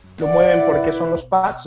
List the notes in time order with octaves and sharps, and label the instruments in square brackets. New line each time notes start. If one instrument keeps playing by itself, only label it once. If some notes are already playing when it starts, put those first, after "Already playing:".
[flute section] B4 D5 F#5
E4
B4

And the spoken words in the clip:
lo mueven porque son los pads.